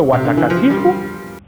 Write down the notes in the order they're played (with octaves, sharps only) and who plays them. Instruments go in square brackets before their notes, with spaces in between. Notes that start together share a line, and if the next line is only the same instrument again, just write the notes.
[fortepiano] C3
D3
E3
F3
G3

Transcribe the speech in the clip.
watakatifu